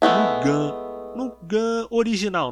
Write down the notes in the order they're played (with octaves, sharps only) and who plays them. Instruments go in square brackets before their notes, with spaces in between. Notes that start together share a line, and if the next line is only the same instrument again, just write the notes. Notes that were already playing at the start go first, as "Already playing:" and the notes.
[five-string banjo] G#3 A3 B3 E4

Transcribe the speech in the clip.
no Gun, no Gun original,